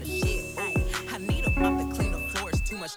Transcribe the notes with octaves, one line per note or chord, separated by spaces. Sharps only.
D#4 F#4 E7
C#2 G#2 C#4 F#4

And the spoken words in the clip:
the shit. Ooh. I need a mop to clean the floors. Too much